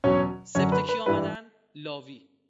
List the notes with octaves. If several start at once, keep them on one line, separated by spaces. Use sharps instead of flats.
E2 B2 F#3 C#4 C#5
F#2 D3 F#3 C#4 C#5
B4
B4
G2 E3 G3 B4